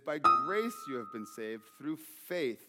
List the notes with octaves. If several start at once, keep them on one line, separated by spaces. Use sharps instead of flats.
D#6 E6